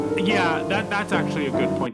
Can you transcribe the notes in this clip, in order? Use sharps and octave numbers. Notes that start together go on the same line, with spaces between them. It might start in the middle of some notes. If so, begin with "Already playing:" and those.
Already playing: A1 G2 D#3 A4
A#4
A1 G2 D#3 F4
E4
G1 G2 D3 F3
G1 G2 D3 F3
G1 F#2 D#3 E4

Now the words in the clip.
Yeah, that that's actually a good point.